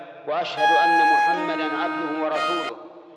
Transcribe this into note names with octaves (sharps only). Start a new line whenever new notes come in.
G#5
D#4
D#5 F5